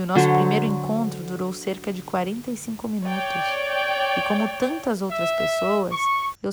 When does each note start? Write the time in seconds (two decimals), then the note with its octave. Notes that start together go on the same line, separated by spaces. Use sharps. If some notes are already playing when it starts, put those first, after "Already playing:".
0.15 D3 F#3 C5 C#5
3.07 C#5 D5 G5
5.11 E5
5.91 C#6